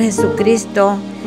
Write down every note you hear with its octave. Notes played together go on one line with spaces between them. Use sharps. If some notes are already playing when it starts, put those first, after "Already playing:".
G2 D3 A3 A#4
A4
G4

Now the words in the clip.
Jesucristo,